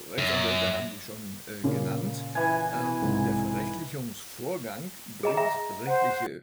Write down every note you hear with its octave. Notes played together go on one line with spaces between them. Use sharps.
F#2
A#2 C#3 A#3
E3 G#5
B1 G#2 C3
G#4 D#5 A#5
E5 A#5
C5 F#5